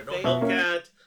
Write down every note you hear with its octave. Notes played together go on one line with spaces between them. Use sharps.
B2 E5
A#3 C#4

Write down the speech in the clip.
If No they- Hellcat,